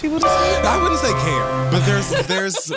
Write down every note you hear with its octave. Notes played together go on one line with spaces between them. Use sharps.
D2 F4 C5 C#5 D#5 E5 F#5 D6
C3 G#4 C#6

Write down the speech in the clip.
people this week? I wouldn't say care, but there's there's